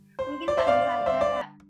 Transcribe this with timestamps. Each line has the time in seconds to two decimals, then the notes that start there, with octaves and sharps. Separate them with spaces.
0.19 C5
0.48 D5
0.57 C5 E5
0.67 D5 F5
1.06 C5 E5
1.21 D5